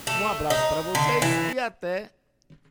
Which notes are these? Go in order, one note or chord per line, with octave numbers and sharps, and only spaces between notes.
A3
D#4
D3
E3